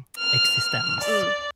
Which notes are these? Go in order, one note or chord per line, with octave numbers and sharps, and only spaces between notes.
F6
D5